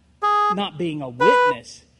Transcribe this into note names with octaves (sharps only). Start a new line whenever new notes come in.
G#4
B4